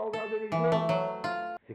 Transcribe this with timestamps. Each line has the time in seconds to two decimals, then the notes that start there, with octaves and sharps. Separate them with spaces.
0.13 A4
0.52 E3
0.72 A3
0.89 F#3
1.24 F4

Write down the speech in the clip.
regarder les choses C'est